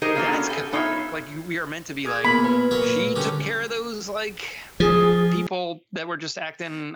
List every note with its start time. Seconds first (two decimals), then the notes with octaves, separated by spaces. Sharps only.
0.02 D#4 G4 G#4 A#4 C5 D#5
0.15 A3 A#3 D4 F#4 G#4 A4
0.32 B3 C#4 F#4
0.48 G4 A4 E5 G#5
0.72 B3 D#4 F4 C#5 E5
2.05 G#4 D#6 G#6
2.25 A#2 B3 B5
2.44 B4
2.71 A#2 F#3 C#5
3.16 D3 G3 C#4
4.80 F3 G#4